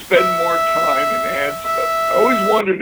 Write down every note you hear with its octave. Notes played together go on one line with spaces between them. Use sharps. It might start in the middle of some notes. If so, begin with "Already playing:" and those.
E5
E5